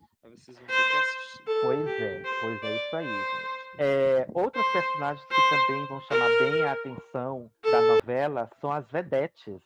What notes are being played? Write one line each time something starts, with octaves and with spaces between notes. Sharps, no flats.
C5
A4
G4
C5
D5
C5
C5
C5
A#4
A4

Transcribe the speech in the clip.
Aí vocês vão ter que assistir. Pois é, pois é isso aí, gente. É, outras personagens que também vão chamar bem a atenção da novela são as vedetes,